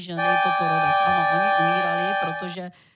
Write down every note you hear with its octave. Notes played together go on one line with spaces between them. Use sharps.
D5 G5 G#5